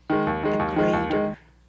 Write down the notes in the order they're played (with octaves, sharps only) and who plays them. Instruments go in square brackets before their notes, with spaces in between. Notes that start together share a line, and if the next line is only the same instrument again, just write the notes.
[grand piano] D#3 G#3
D#2
D#3 G#3
D#2
D#3 G#3
D#2
D#3 G#3